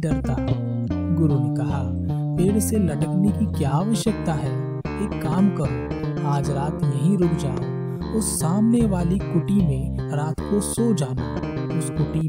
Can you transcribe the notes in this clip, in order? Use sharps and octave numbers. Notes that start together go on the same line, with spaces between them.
C2 C4
A#3
C4
A#2
F2 D4
D3
F2
D3
A#3
F2 C4
A3
D3 D#3
D3
F2 D#3
D#3
D3
D3
F3
D2 D#3
C3
D2 D3
D#3
C3
G3
F3
D2 D3
D#3
D3
F3
D2
D3
D2 F3
C3
D2
C3
C2 D#3
D3
C3 D#3
C2
C3
D2
C3
D2
F3
D#3
C3
D#3
D2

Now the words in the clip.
डरता। गुरु ने कहा, पेड़ से लटकने की क्या आवश्यकता है? एक काम करो, आज रात यहीं रुक जाओ। उस सामने वाली कुटी में रात को सो जाना। उस कुटी